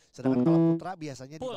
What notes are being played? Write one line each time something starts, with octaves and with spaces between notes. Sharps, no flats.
C3
B2
E3